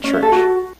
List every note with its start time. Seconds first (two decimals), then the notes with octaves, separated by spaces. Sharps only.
0.04 C#4
0.13 E5
0.22 A4
0.32 F#4